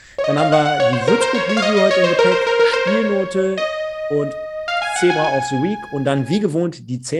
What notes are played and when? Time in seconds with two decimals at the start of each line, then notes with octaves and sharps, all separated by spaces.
0.18 C#5
0.24 D#5
0.38 F5
0.52 F#5
0.66 F#5
0.80 C#5
0.93 C5
1.08 A#4
1.21 C5
1.34 C#5
1.49 C#5
1.57 F5
1.62 D#5
1.77 D#5
1.91 C#5
2.04 C5
2.19 A#4
2.32 C5
2.47 A#4
2.60 A#4
2.73 C5
2.87 C#5
3.58 D#5
4.68 F5
4.82 G#5
4.96 F#5
5.10 G#5
5.24 G#5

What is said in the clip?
Dann haben wir die Würzburg Review heute im Gepäck, Spielnote und Zebra of the Week und dann wie gewohnt die,